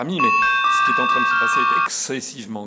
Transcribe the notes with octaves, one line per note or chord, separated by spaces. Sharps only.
C#6 E7
G6
D6
G6
D6
F6
C#6